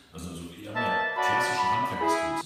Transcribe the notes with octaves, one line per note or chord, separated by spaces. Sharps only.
A#3 B4 C5 D#5 E5 A5
F#4 C#5 D5 A5 B5
B5
E4 G#4